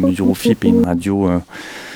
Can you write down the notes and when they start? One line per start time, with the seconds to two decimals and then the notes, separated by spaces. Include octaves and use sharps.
0.03 C#4
0.24 B3
0.45 A#3
0.66 A#3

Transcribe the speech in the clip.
mesure où FIP est une radio euh,